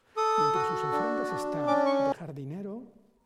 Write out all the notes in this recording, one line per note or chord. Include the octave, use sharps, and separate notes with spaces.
A4 D#6
F#4
D4
D4
C#4 D6
C#6